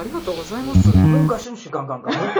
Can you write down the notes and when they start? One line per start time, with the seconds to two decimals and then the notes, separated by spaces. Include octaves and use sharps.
0.75 F#2
0.85 G#2
0.94 F#2
1.04 D#3